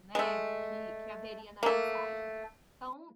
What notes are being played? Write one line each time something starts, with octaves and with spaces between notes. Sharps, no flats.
G#3 A3
A3 A#3